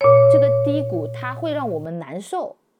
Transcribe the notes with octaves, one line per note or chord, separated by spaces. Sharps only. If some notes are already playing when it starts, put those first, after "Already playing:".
A#2 C#5